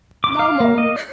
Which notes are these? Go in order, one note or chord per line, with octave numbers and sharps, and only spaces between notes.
D6
F5
A#3
D#5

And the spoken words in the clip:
，normal